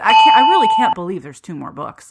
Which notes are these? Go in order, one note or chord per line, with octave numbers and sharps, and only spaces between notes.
A5 F#7